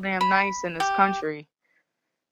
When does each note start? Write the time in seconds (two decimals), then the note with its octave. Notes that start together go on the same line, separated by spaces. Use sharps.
0.21 B5
0.80 G4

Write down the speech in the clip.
damn nice in this country.